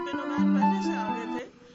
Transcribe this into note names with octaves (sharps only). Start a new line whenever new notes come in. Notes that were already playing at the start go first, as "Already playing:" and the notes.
Already playing: F4 B5
D4
G3
G3 A5
E4
B3